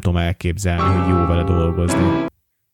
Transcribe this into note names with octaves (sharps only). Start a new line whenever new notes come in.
G2 C#3 G4 C#6 E6
B1 C3 E3 C#4 E4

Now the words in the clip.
tudom elképzelni, hogy jó vele dolgozni.